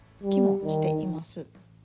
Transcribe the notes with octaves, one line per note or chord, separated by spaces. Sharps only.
G3
D#3